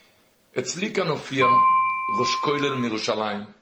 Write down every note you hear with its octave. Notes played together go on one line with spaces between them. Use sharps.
C6 D7